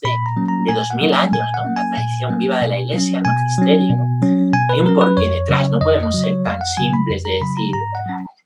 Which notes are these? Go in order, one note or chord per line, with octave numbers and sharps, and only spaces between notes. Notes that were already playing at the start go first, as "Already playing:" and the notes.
A#2 B5
A#5
F#3 A#3 C#4
A#5
A#2 G#5
F#5
F#3 A#3 C#4
G#5
A#2 G#5
F#5
F#3 A#3 C#4
G#5
A#2
F#3 A#3 C#4
B2
F#3 C#4
B2 G#5
F#3 C#4
B2
F#3 C#4
B2 G#5
B4
F#3 C#4 A#4
B4
F2 C#5
C#3 F#3
F2 D#5
D#5
C#3 F#3
C#5
F2 F5
F#5
C#3 F#3 G#5
B5
F2
A#5
C#3 F#3 B5
A#5
G#2 A#5
F#5
F#3 C#4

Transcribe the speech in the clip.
de, de 2000 años, ¿no? la tradición viva de la iglesia, el magisterio. ¿no? Hay un porqué detrás, no podemos ser tan simples de decir